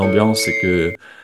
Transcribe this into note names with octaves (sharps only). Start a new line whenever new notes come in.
E4 A4 C#5 C#7
C#7
C7